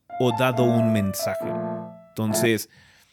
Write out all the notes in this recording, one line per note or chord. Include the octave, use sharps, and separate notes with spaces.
F5
A5
A#2 A3 F5
E5
D5
E5
A#2 F3 A3
A2 F3 A3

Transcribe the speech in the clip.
o dado un mensaje. Entonces,